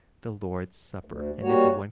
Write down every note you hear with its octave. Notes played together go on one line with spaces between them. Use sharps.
D2
G3 A#3 F#4 C#5